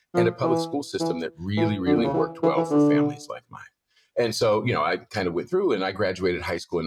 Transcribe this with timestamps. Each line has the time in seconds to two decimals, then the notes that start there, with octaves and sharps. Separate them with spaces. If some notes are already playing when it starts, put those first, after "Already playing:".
0.14 F3
0.43 E3
1.00 E3
1.57 E3
1.86 D3
1.95 A#2
2.04 C#3
2.14 E3
2.43 E3
2.57 E3
2.70 D3